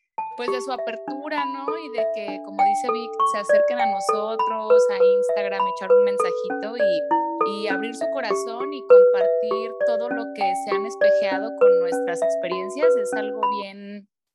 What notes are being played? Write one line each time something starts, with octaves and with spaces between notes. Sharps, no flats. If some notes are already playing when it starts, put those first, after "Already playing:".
A5
G4
E5
D4
B5
A4
E5
D4
G5
A4
C#6
D5
G5
A4
B5
B4
B4
E5
B5
B4
A4
C#4
D5
E4
A4
C#4
E5
G4
G4
B4
E5
G4
D5
C#4
G5
G4
D5
C#4
B4
C#4
E5
F#4
B4
C#4
B5